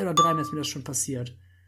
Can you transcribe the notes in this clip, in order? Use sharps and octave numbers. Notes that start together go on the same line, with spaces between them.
D6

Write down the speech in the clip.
oder drei Mal ist mir das schon passiert.